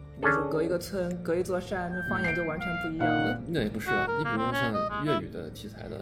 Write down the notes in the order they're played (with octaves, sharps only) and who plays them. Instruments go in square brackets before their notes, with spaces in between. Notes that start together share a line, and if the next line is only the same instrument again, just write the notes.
[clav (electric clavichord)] C#4 D4 G#4 A4
[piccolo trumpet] G6
[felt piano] C7 D7
[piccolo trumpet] F5
[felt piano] A#2 F5 [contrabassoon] D#3 [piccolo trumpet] F#5
[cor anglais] F#4
A#4
A#3
C4
C#4
D#5
G#3
E4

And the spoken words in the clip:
比如说隔一个村，隔一座山，那方言就完全不一样了。那 那也不是啊，你比如说像粤语的题材的。